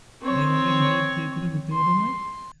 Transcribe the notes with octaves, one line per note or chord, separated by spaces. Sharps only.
C4 C#5
C6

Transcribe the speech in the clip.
ඒ වගේ මෛත්‍රිය තුළ නිතරම